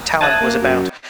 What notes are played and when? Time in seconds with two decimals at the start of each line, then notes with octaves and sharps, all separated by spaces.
0.21 D#5 E5 A5 F#6 G#6 D#7
0.41 A#3
0.61 F#2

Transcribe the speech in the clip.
talent was about